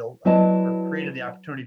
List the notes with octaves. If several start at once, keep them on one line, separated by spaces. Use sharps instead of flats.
F#3 E4 B4 D5 D#5 A5